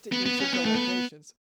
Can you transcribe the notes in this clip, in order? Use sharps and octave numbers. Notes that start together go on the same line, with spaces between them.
B3
B3
C#4
B3
A3
B3